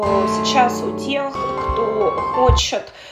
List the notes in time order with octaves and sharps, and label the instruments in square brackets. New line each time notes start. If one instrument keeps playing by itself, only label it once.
[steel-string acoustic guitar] G2 D#3 F#3 A3 C#4 [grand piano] C6
[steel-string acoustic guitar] D3 G3 C4 [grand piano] C#6
[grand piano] C6
C6
C#6
C6
A5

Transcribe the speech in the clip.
сейчас у тех, кто хочет